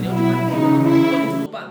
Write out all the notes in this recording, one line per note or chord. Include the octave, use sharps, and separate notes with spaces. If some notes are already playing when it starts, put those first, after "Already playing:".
Already playing: B2 F#3
E4
C#3 E3 D#4
E4